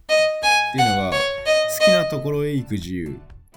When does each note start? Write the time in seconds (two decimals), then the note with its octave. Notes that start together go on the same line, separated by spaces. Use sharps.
0.09 D#5
0.43 G#5
0.79 F#5
1.12 C#5
1.46 D#5
1.81 D#5